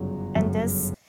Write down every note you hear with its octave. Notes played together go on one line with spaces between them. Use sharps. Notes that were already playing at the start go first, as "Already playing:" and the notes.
Already playing: G1 F#2 C#3 F#3
G1 F#2 C#3 F#3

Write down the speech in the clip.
En dus